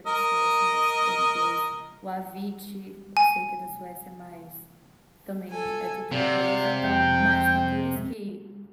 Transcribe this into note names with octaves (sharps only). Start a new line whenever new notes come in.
A#4 D#5
G#5
A4 G#5
C3 D5 F5 F#5
F2 G5